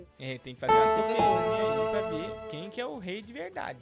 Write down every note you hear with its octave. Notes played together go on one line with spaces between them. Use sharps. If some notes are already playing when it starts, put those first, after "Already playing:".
D#2 A3 A4 E5
D1 A#2 G#5